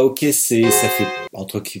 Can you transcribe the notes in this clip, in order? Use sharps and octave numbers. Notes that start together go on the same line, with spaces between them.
F#4 G#4 C5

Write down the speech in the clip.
ok, c'est ça fait entre